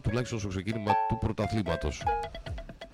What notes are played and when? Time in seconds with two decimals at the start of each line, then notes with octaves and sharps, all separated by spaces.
0.08 C#5
0.72 E5
0.87 A4 C#5 G5 A5
1.43 F5
1.66 C5 E5
2.06 A#4 G#5